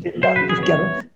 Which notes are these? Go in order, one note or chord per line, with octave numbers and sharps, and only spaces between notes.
F#3 C5
B4
C#3
G#4
B3 C#5
E4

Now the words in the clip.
ter dado, porque ela